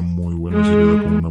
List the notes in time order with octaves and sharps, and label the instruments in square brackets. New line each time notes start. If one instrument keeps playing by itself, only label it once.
[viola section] G#3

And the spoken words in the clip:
muy bueno, sí le da como una